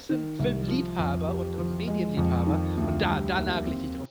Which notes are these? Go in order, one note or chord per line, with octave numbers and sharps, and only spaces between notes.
D#3
C2
F3
F2
G4
F3
G#3
F2
D#3
D2
G3
D#2
C4